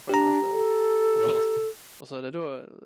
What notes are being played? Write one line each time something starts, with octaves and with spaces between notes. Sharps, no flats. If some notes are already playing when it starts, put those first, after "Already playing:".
D4 G4 A#5
A4